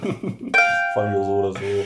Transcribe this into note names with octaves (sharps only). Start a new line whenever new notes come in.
F5 G5